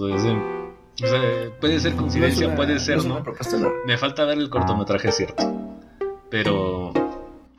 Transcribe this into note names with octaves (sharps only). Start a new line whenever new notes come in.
F3 B3 F#4 G4
C4 C5
F2 B3
F4
B4
F#2
A4 A#4 D5 G5
G3 A#3 C#4 D#4 E5
G4
E2 A2 A#5 C#7
C#4 D#4 F4 A#4 C5 D#5